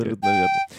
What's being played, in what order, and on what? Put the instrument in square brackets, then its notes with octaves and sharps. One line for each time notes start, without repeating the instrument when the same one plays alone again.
[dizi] G5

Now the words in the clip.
абсолютно верно.